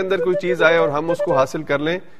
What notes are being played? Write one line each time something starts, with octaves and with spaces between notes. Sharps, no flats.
B4
D5
B4
A4
C5
D5
C5
D5
C5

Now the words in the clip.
اندر کوئی چیز آئے اور ہم اس کو حاصل کر لیں،